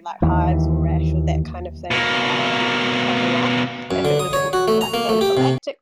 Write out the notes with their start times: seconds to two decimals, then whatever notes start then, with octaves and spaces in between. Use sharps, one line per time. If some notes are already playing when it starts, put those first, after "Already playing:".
0.22 D#2 E3
1.91 B2 A#3
3.91 F#2
4.05 D3
4.19 D#6
4.33 C#5
4.53 F#4
4.68 A3
4.81 A#5
4.94 A#3
5.09 A3
5.21 G4
5.37 C3